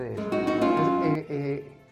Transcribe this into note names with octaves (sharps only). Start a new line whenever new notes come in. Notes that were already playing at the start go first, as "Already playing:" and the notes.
F#2 G#3
D#4 F#4
F#2 D#4 F#4
C#4 F4
F#2